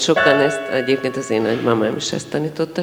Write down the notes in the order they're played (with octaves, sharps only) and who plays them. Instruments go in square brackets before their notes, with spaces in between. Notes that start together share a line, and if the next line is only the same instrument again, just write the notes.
[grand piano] C#5 E5 F#6 A6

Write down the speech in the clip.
sokan ezt, egyébként az én nagymamám is ezt tanította,